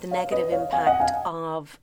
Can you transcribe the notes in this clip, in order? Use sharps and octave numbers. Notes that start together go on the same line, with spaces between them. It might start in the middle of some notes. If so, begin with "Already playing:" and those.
C#5 F5
B4 D#5
C#5 F5
F5 G#5
D#5 F#5
F5 G#5